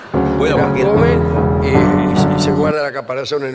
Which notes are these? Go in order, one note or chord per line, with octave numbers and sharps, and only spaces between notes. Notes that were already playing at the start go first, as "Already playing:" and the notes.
D2 C#3 F#3 C#4 F#4
D2 C#3 F#3 C#4 F#4
E1 E2 C#3
E1 E2 C#3
G1 F#2 D3
G1 F#2 D3